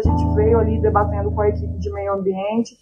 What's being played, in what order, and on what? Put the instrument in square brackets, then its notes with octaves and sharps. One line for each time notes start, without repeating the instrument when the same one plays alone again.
[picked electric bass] E2 A2 D4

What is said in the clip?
gente veio ali debatendo com a equipe de meio ambiente